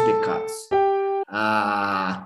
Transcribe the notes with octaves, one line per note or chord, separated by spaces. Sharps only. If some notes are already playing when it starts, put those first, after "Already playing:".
Already playing: A4 A5
G4 G5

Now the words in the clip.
pecados, a